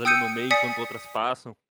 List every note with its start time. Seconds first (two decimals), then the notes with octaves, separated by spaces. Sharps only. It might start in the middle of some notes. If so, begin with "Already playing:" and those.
0.05 G5 D#6 E6 G6 C#7 D#7
0.51 D5 G#5 D#6 B6 C#7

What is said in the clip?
ali no meio enquanto outras passam.